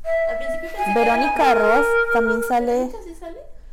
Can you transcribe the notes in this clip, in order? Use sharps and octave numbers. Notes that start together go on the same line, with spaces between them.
E5
G#5
A#4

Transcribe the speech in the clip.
Al principio pensé que Verónica era la Ross también sale, ¿Verónica sí sale?